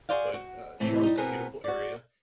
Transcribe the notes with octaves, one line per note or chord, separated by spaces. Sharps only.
F#4 G#4 A#4 C5 D5 F5
F#4
A2 C3 E3 A3
G3 D#4
B2 B3 C4 G#4 A#4
F#4 D5